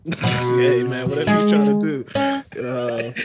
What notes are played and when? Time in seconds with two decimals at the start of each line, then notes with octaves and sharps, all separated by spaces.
0.23 B2
1.27 G#3
2.15 C#4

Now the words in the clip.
hey man, whatever you're trying to do. Uh,